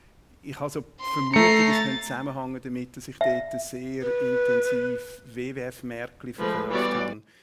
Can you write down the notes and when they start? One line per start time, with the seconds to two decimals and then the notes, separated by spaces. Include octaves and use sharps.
1.01 C6
1.34 A3 A#5 C7 C#7
1.74 A6
3.21 E5
4.02 B4
6.38 F3 G#3 A3 B4
6.70 E3 G3 B3 F#4 C#5 D5